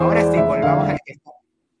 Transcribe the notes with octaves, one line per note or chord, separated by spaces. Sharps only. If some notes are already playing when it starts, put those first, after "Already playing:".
Already playing: E2 E3 C5
G#3 D5
F1 E5
D3 F5